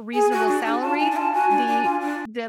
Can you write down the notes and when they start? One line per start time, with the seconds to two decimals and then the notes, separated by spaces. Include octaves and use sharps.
0.14 G#4 G#5
0.32 F#4
0.48 D4
0.65 D4
0.82 F4 A5
0.99 D4 G#5
1.11 D4
1.16 F4 A5
1.33 F#4 G#5
1.50 D4
1.68 D4
1.84 F4
2.01 D4